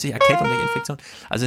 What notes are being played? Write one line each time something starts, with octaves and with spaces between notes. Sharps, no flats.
C#5
F4
A#4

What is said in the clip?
sich Erkältung durch Infektion. Also